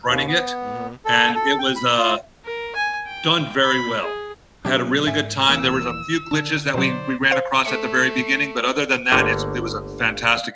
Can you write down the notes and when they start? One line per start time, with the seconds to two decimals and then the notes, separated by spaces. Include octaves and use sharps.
0.07 D#2
0.28 B3
1.05 A4
1.35 A4
1.59 G5
1.76 B5
1.98 F4
2.45 A#4
2.75 G#5
3.07 G5
3.62 B5
4.02 G#4
4.65 B2 F#3 C#4 D4 G4 E5
5.07 G#2 E5 G#5
5.49 D#1 E3 A#3 E6
6.31 D3 D4 A5
6.74 B2 F#3 C5 D5
7.31 C5 F5
7.65 A3 C#7
9.12 G1 D3 A3 A#3 G#4 C#5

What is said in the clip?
running it, Mm-hmm. and it was uh, done very well. Had a really good time. There was a few glitches that we we ran across at the very beginning, but other than that, it's it was a fantastic